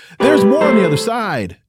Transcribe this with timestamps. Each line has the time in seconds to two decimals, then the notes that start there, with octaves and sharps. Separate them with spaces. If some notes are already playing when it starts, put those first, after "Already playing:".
0.20 B2 G4 B4
0.61 F#3 A3 A4 C5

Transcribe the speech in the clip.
There's more on the other side.